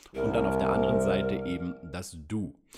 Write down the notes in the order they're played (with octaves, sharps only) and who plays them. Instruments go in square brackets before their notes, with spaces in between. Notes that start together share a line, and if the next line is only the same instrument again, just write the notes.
[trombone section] C2 [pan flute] A#4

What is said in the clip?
und dann auf der anderen Seite eben das Do.